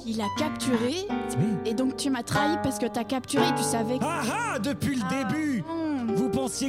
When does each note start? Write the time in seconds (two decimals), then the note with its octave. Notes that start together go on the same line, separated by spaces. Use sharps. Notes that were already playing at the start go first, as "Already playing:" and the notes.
0.23 B5
0.36 A#2
0.61 A#2
0.74 A2
1.09 A3 B3 G4 A#4
2.35 G#3
3.36 D3 B3 C#4
6.08 G4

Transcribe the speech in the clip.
qui l'as capturé Oui. et donc tu m'as trahi parce que t'as capturé et tu savais que. Ah ah Depuis le Ah, début. Vous pensiez